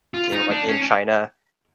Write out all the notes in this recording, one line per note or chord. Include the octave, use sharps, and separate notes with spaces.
F4
D#4
D4
C#4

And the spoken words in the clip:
gamer, like in China,